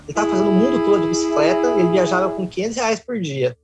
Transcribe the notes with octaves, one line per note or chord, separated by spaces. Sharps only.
E4 G#4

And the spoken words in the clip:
Ele estava fazendo o mundo todo de bicicleta. ele viajava com 500 reais por dia.